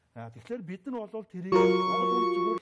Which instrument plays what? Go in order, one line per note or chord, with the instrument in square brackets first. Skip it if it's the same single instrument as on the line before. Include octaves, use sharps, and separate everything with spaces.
[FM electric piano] F#3 F4 A#4 [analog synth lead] C#6